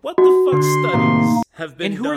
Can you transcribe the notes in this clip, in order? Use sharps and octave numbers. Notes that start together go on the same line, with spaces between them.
F#4
D3 C6
A2 C3 D#3 A#3 D#4